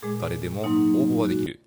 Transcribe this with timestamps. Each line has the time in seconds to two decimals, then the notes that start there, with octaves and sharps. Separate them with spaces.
0.02 A#2 G#3 G#4
0.64 G#2 F#3 A#3 D#4
1.25 A#2 G#3 F#4